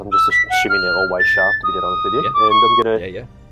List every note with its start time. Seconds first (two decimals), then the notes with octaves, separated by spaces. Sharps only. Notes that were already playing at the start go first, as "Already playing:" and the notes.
0.12 E6
0.31 B6
0.50 F#5
0.69 F6
1.19 A6
1.64 D#6
2.34 D6
2.50 C#6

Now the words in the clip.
I'm just assuming they're always sharp, to be dead honest with you. Yeah. And I'm gonna yeah, yeah.